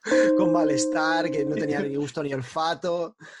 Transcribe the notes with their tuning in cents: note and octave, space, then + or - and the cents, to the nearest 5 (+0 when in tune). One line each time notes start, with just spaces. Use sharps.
D#4 +0 C5 +0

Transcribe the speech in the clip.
con, malestar, que no tenía ni gusto ni olfato.